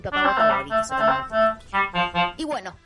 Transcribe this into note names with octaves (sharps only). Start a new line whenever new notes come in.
D4
C4
A3
G3
A3
C4
A3
C4
A3
G3
F3
F3